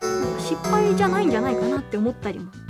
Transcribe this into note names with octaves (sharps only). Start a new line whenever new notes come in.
A2 F#4 A4
E3
E3
F#3 E4 G#4
F#3
A2
B2
B2